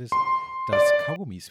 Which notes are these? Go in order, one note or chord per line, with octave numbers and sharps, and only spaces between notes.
C6
D5